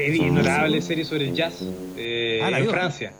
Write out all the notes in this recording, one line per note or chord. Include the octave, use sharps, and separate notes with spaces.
F2
F2
F#2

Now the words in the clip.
De notable serie sobre el jazz eh, ah, en Francia.